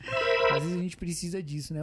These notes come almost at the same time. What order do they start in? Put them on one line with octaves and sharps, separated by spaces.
C5 E5 B5 A#4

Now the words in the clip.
Às vezes a gente precisa disso, né?